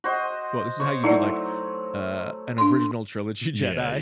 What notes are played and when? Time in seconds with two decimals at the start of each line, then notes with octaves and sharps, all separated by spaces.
0.04 F#4 C5 D#5
0.80 C5 C#5 C#6
1.04 F#3 A3 D#4 E4 D5
2.58 D4 C6